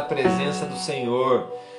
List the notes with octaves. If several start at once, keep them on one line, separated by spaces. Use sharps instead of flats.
F#3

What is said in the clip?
presença do Senhor.